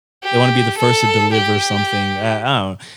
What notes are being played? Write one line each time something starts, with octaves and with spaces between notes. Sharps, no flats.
G4
A4
G4